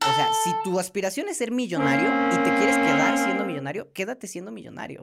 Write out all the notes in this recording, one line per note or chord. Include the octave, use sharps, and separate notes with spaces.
A4
A#3 C4 C#4